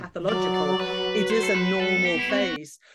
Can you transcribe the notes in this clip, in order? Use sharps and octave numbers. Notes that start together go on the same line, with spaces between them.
E3
F#3 D5
D5
F#3 B4
C5
A4
B4
F#3
G3 A4
B3
G4
B3
E4
C4 F#4
B3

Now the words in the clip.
pathological. It is a normal phase.